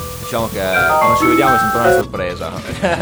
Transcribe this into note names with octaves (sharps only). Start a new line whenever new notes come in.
F#5 F6 G6 D7
D#5 G5 A#5 D#6
D5 A5 C#6 C7
D#4 E4 E6 C#7
G5 E6 G6
F#4 C5 C#5 F5 F#5 F#6